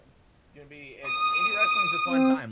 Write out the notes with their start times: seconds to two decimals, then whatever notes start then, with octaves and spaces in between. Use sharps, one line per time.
1.08 D#6
2.08 C4